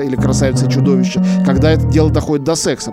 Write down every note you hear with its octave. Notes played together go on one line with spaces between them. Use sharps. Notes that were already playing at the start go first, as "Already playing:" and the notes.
C#2 B2 G#3 C#4
C3 B3
F#3
F#3
D#2 A#2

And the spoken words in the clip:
или красавица и чудовище, когда это дело доходит до секса.